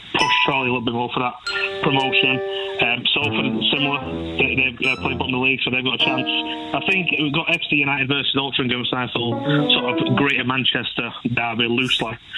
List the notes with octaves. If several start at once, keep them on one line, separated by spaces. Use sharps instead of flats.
A5 B5 B6
G4 D5 F6
A2
C4
E2
E6
F2
A#3 D#4
A#2
C#4
D3
B3
B4
E4
G3